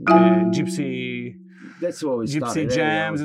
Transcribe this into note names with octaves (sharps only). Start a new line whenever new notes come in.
F#3 E4 F4 E5 G#5